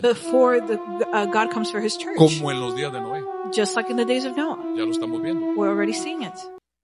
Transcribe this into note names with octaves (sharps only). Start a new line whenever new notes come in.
E4
F4
E4
F#4
G4
F#4
F4
E4
E4
F#4